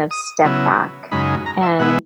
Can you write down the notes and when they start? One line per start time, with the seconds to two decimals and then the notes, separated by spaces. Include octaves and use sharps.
0.11 D#6
0.45 C#3 F#3 B3 E4
1.11 F#2 C#3 G#3 D#4 B5
1.46 A#5
1.63 E5
1.79 B2 G#3 B3 E4 F#5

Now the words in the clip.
of step back and